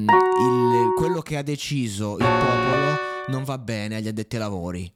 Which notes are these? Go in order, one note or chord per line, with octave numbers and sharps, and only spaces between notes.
F#4 A#5
A#1 F#4 C#5 A5
D5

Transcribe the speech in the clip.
il, quello che ha deciso il popolo non va bene agli addetti ai lavori.